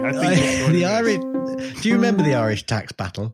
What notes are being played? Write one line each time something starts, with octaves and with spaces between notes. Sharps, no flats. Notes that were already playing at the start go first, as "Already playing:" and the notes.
Already playing: C4
C4
C4
C4
G3
D4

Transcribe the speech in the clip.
I think the. Irish. Do you remember the Irish tax battle?